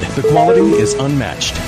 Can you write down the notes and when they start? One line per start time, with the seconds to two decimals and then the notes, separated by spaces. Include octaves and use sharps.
0.24 A4
0.36 F5
0.48 A#4
0.60 E4
0.72 G#4